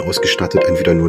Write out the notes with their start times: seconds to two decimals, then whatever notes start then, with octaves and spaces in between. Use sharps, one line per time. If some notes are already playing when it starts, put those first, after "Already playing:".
Already playing: C5
0.16 A#4
0.57 C5